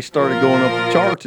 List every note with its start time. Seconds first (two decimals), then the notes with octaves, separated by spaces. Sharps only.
0.17 A#2 F3 F4 A#4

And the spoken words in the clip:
started going up the charts